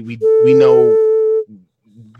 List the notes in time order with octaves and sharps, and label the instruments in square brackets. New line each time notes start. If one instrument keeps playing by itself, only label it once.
[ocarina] A4